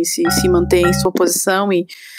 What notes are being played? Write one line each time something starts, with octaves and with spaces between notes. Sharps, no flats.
D2 C#3 G3
C#3 G3